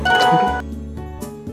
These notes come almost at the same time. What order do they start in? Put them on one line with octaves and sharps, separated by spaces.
F#5 A#4 G#4 B4